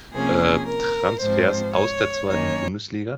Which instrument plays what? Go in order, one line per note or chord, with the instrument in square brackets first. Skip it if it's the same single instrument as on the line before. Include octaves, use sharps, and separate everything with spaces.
[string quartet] C3 F3 A#3 C#4 G#4
A#4
G#2 F3 C4 C5
C#5
F#2 D#3 A#3 C#4 C#5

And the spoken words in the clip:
äh, Transfers aus der zweiten Bundesliga.